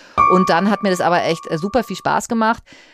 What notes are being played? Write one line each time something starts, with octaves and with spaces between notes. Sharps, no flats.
C#6 D6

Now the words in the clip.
Und dann hat mir das aber echt äh, super viel Spaß gemacht.